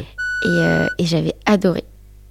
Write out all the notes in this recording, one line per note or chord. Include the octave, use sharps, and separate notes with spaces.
F#6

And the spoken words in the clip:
Et, et j'avais adoré.